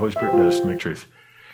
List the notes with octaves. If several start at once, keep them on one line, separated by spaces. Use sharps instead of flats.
E5
G4
C5
F4
C5